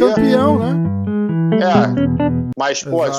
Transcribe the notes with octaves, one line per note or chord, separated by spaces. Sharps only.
E3 A3
G2
E3
G2
G#3
E3
G3 A3
B2 G#3
E2 C#4
B2 D4